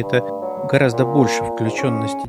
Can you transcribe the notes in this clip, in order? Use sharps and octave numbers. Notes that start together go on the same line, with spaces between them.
G2
F#3
A#2
G#2
C#4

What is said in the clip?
это гораздо больше включенности